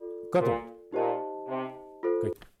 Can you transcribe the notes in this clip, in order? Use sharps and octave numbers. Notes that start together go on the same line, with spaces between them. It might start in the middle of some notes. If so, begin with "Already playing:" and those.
Already playing: F4 A4 D5
A#2
A#2 D#4 G4 C5 D#5 A5
C3
F4 A4 C5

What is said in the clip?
kadunud. kõik,